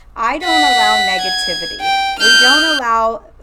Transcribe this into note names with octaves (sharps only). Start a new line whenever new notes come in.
F#5 B6
G#6
G5
F6 G6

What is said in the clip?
I don't allow negativity. We don't allow